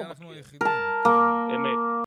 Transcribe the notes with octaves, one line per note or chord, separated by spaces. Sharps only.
A#4 A5
A#3